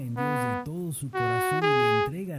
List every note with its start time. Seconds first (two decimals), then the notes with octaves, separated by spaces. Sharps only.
0.17 B3
1.15 F#4
1.62 G#4